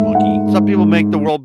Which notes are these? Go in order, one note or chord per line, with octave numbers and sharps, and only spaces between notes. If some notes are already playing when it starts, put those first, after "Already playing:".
Already playing: G#2 A3 E5
G#2 F#5
G#2
G#2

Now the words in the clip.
monkey. Some people make the world